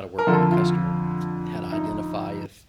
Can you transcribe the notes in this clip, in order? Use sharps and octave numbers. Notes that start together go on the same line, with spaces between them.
A#4
F2 D3 F3 F4 A4
F4
D#4